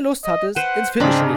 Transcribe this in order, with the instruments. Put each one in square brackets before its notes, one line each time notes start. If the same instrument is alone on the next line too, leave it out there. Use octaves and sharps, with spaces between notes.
[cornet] D#5
[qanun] B4 C5 [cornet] F#5
[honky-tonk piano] G#2 C#3 [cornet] C4 [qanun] D4 B5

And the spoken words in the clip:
Lust hattest, ins Fitnessstudio